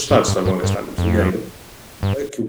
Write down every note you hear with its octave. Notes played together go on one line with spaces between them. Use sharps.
G#2
G2
G2
G2
F2
G2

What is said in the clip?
Estados estavam a gastar muito dinheiro, aquilo